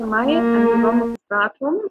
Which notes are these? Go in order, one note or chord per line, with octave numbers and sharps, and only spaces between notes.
A#3